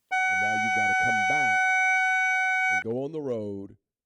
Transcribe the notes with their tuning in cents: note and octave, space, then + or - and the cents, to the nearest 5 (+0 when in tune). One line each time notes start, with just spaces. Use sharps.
F#5 +25